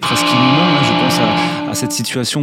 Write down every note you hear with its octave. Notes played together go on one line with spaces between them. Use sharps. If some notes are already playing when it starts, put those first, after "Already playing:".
E3 F3 D4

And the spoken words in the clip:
presque inhumains. Hein. Je pense à, à, cette situation